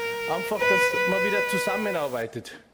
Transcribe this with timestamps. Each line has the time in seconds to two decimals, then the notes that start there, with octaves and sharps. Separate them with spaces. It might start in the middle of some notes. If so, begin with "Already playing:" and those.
Already playing: A#4
0.57 B4
0.93 B4